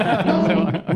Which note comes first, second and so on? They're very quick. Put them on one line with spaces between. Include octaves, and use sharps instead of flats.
F#3 D#4 E4 G#3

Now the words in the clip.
C'est vrai.